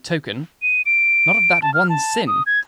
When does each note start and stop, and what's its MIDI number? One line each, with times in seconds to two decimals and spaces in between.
0.62 0.82 99
0.86 1.60 98
1.62 1.73 81
1.74 1.89 89
1.89 2.22 81
2.27 2.43 87
2.46 2.60 92